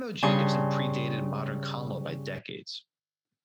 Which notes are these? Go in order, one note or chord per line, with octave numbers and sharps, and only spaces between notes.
G2 C#3 G#5 C6 C#6